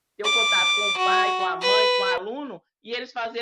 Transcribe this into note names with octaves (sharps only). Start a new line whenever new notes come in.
D6
F#4
B4